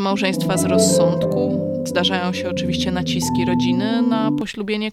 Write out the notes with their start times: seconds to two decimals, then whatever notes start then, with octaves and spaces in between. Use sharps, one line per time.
0.10 C4
0.33 E3
0.55 F#2 E5
0.72 A4
0.77 E3
0.89 C5
1.00 E3
1.05 C5
1.21 G2 D5
1.45 E3
1.56 C5
1.66 B3
1.89 F#2 B4
2.10 F#2 B4
2.33 F#2 C5
2.55 E2
2.77 C4
3.00 E2
3.22 B2 A5
3.44 B2
3.67 C4
3.89 B3
4.11 D3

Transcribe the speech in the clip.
małżeństwa z rozsądku, zdarzają się oczywiście naciski rodziny na poślubienie